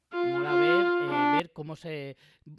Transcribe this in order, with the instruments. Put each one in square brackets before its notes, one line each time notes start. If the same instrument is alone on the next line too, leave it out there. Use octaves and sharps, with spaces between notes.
[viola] F4
F4
D4